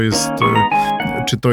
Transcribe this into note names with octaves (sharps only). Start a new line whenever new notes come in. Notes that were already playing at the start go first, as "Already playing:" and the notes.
D#3 A#3 C#4
D#3 G#3 B3 C#6
A#5
D#3 G#3 C#4 G#5
G#5
D#3 A#3 C#4 F#5